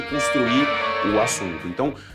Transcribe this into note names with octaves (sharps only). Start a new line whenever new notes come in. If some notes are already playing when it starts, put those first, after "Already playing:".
Already playing: A#3
D5
A3 D5
A#3
A3
A#3
A3 C#5
D#3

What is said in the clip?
construir o assunto. Então,